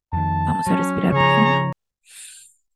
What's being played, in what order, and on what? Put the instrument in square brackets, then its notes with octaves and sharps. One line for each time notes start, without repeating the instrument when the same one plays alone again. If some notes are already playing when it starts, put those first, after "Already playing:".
[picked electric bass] F2 D#3 [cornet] A5
[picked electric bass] F#3 [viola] C#4
[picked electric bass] C#3 F3 [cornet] G#4 [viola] C#5 A#5